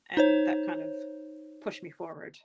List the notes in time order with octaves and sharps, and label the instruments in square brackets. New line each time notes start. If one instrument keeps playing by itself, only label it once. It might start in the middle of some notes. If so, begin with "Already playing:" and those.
[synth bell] D#4 C5 C#5